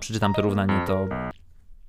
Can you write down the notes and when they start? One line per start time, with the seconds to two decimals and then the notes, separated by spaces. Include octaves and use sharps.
0.23 A#5
0.34 D#5
0.48 A#3
0.69 F2
0.88 A#4
1.11 B1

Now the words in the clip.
przeczytam to równanie, to